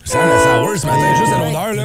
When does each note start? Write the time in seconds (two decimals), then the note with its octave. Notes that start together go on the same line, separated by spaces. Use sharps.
0.12 C#4 E4 A4 B4
0.85 B1 A2 D3 D#5 A#5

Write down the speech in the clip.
Sans la sour ce matin, a- juste à l'odeur, Il y, là.